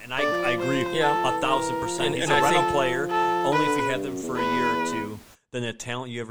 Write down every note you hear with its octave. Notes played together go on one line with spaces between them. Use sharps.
D3 D5
F3
F3
C5
E3 A4
F3
E3
D#3 A#4
E3
E3
F3
F3
E3
F3 A4
E3
F3
A4
D#3 B4
D3
C#3
G2
F#2
E2
B4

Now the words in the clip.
And I, I agree Yeah. a thousand percent. And- He's and a I rental think- player. Only if you have them for a year or two, then the talent you have